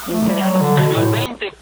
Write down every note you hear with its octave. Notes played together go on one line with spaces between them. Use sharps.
A3
G3
F#3
D3
B2
A2